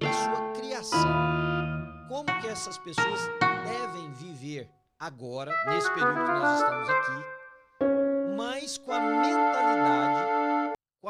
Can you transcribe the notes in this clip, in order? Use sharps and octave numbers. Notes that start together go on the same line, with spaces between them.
A3 F5 G5
D#2 E4 F4 D#5 B5
F#4
A#4
F#4
E5
G#4
F#4
B3
E4
F4
D4
A4
D6
C5
C#4
D4 A4 F5